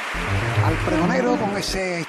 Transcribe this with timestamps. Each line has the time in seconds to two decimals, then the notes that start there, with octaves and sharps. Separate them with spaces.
0.14 F1
0.27 G2
0.42 A#2
0.54 G#2
0.69 E1
0.90 D#4
1.02 F3
1.13 F#3
1.26 D4
1.40 B2
1.54 G#2
1.68 E1